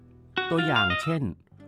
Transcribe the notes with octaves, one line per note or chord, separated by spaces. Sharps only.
F#4
F4
F5
D#5
E6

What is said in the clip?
ตัวอย่างเช่น